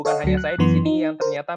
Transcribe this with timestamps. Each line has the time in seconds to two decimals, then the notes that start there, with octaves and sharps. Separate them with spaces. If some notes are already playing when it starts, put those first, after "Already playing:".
0.05 A4 C#5 D#5 F5 F#5
0.24 D2 F#3
0.37 F#6
0.58 F#2 E3 B3 C6
0.86 D#4
1.21 A#4 C5